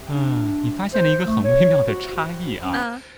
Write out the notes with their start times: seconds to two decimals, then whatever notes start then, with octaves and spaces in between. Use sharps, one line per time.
0.09 D4
0.93 C5
1.26 A3
1.44 C#5
1.87 F#4
2.15 F#4
2.64 C#4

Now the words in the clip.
嗯，你发现了一个很微妙的差异啊。啊，